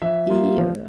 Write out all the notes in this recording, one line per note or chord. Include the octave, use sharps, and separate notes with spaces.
F3 E5
A#3 F4
F3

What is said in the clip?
Et